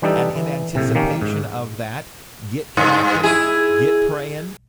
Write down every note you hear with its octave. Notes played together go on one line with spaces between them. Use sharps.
E3 G3 D4 D#4 G4 A4
E3
A#1 A2 C3
D#3 A#3 C#4 G4
G#2
G2
E4 G#4